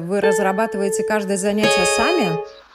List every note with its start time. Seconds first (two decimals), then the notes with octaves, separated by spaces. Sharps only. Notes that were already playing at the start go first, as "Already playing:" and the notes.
0.24 A4
1.63 G#4 C#5 D#5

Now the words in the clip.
Вы разрабатываете каждое занятие сами?